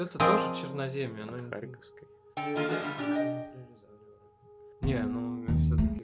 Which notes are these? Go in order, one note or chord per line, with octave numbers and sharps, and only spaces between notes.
F3 C4 G#4 A#4 D5 D#5
D3 A4 G5
D3 D#3 F3 A#3 F4
F3 G#3 A3 B3 D4 F#4
D3 G3 A3 F4
A#2 D4 G4
D#5 G5
B3
D#2
A3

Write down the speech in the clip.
это тоже Черноземье. От но... Харьковской. От Харьковской там не прирезали. Не, ну все-таки